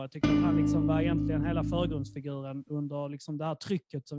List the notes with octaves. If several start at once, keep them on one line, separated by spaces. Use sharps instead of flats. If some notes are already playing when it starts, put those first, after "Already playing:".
G#1 D4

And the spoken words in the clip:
Jag tyckte att han liksom var egentligen hela förgrundsfiguren under liksom det här trycket som